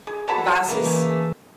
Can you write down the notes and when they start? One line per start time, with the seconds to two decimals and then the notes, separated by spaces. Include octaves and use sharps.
0.07 G#4
0.28 F#4 A4 C#5 A5 B5
0.68 C#3 E3 A#3
0.85 A3 G#4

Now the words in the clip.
was es